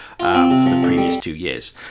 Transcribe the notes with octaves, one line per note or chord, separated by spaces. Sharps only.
F4
C4
C3
F3
F2
G3